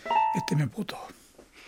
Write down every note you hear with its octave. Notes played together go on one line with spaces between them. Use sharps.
E5 A5 A#5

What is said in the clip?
että me putoa.